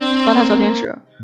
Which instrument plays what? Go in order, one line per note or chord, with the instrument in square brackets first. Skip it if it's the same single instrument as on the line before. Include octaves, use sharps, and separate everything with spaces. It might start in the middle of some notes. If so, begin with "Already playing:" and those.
Already playing: [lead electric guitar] C4 [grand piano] D4
[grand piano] A#3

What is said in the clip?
巴特小天使，